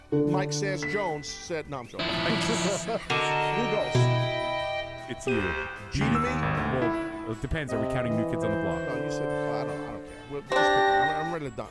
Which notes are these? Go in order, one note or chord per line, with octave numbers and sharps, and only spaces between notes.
D3
B6
F3 E4
D3 F#4 A#4 D#5 A5
D#5 G5
B2 E4
D2 G4 C5 D#7
D#2
E6
D#2
G#1
D2
E4
C3 D#5
E3
C5
D3
C4 D4 G4 A#6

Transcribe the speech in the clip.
Mike Says Jones said, no, I'm joking. Who goes? It's you. G to me? Well, it depends. Are we counting New Kids on the Block? No, you said, uh, I don't know. I don't care. We'll, just pick one. I'm, I'm ready to done.